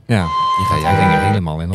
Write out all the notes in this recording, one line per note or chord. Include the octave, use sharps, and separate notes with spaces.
C6
D#3 G3 B4 G5